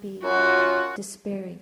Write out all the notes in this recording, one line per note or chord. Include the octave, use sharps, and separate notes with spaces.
F#2 F4 F#4